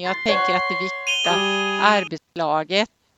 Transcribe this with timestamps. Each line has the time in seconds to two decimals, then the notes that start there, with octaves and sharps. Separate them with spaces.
0.06 C6 A6
0.29 C#5 F#5
1.07 D#7 F7 G7
1.25 G3 G#4 D5